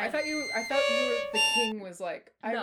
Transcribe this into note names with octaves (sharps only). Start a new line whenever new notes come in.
C7
C#5 D5
A5 F7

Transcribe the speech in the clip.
I thought you I thought you were the king was like, I No.